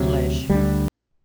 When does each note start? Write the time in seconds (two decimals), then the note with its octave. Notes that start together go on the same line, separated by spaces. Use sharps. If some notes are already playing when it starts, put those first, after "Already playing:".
Already playing: D2 C3 F#3
0.50 D2 D3 G3